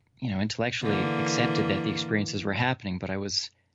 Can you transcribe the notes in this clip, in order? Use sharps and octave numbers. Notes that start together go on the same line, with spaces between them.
D3 E3 A#3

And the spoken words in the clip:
you know, intellectually accepted that the experiences were happening, but I was